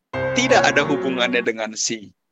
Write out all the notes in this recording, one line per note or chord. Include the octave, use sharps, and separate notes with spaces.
C2 C5
A#2 C#5
F#3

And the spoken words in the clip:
tidak ada hubungannya dengan si